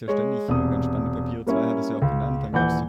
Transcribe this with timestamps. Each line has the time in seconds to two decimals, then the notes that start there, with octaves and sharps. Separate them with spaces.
0.08 G#3 C#5
0.48 E1 C3 D#6
1.46 G3 A#3 C#4 E4
2.02 C#2
2.53 D#1 E3 F#5 G6